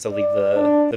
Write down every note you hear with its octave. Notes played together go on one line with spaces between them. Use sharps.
D5
D4